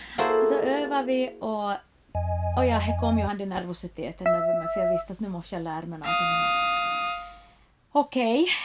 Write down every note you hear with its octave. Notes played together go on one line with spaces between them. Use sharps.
A#3 E4 F#4 G#4 A4 C5
F2 D#5 G#5
E5
F5 D#6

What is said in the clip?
Och så övar vi och, och ja, här kom ju han den nervositeten över mig för jag visste att nu måste jag lära mig någonting i natt. Okej, okay,